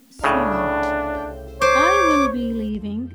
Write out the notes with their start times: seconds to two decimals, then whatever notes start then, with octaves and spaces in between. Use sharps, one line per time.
0.24 A2 C#3 D4
1.62 C5 C#5 D6